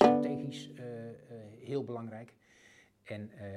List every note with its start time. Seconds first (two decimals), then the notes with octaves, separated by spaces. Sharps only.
0.01 D3 B3